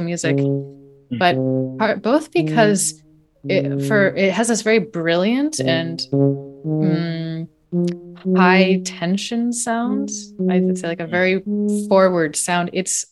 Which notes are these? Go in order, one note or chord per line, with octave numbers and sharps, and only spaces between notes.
C#3
C3
D#3
C#3
C3
C#3
D#3
F3
F#3
G#3
F#3
G#3